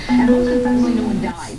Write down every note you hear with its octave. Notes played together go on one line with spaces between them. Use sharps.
B3
B4
B4
B3
E4
A3